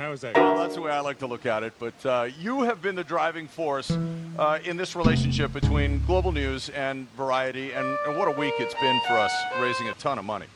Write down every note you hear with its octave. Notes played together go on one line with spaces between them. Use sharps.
D4 F#4 A#4 E5 A#5
E3
E1 C3 A3 B3
C#2 G#2 C#3
D5
A#4
A#5
F#5
C5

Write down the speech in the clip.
How is that? Well, Chris? that's the way I like to look at it. But uh, you have been the driving force uh, in this relationship between Global News and Variety, and, and what a week it's been for us, raising a ton of money.